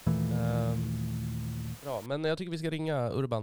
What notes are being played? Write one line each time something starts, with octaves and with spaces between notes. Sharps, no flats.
D#2 A#2 E3 A3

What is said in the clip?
Ehm, bra, men jag tycker vi ska ringa Urban.